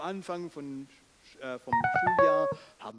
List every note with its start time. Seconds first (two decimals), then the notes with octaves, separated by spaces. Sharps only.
1.73 A#5
1.84 F#5
1.96 F#5
2.07 A5
2.19 C#5